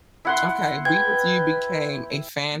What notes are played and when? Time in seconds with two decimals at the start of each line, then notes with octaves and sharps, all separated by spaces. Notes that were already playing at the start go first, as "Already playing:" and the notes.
0.25 E4 F#5 C6
0.85 B4 G5 G#6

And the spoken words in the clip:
Okay, "Be with You" became a fan.